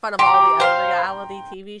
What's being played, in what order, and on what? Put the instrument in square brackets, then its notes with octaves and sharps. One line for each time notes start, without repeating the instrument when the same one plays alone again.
[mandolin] G4 [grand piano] C6
[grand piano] A#5
G5
A#5
[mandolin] C5 F5 [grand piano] G5